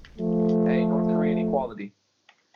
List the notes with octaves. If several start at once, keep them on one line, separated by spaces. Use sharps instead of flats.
F3 A3